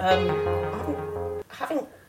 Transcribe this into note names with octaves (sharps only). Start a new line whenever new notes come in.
F2 G#4
D#3
F2
D#3
F2
D#3
F2